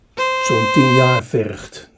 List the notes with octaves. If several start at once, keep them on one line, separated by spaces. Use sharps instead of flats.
C5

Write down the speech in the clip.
zo'n tien jaar vergt.